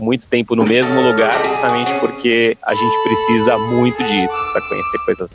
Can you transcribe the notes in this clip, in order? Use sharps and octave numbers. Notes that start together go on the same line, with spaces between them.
D#4 A4 C#5 F5
G#3 D5
G3 F#4 A4 D#5
G#4
F#4
C#4 G#4
A4 B5
G#4
A4 F#5
D6 E6